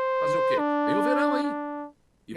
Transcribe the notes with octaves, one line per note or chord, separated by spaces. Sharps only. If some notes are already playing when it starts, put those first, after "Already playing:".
Already playing: C5
D4
D4